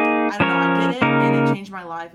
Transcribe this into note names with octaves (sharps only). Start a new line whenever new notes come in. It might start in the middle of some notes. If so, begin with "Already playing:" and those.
Already playing: A#3 D#4 G#4
F3 C#4 A#4 C#5
C#3 A#3 D#4 A#4